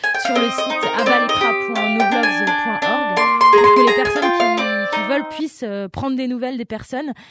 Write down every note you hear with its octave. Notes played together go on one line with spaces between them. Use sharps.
G#5
G5
F5
C4 D#5
D#5
D#4
A#4
C5
C4 D5
D#5
G4
G4 F5
G5
D4
G#5
D4
D4
A#3 C6
C6
G#4 A#5
C6
C6
G#4 A#5
G#5
F5
F4 G5
F5
C4 D5
D#4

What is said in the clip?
sur le site abalekra.noblogs.org, pour que les personnes qui, qui veulent puissent euh, prendre des nouvelles des personnes